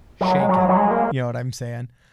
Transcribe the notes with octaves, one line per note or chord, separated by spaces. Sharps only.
F#3
G#3
F#3
F#3
G#3
A#3